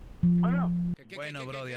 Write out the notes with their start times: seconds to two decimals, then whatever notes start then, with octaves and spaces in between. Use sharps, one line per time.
0.23 F3